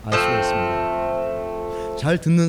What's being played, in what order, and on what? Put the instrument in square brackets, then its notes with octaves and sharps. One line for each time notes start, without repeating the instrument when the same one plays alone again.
[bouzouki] F3 A3 C4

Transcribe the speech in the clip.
알 수가 있습니다. 잘 듣는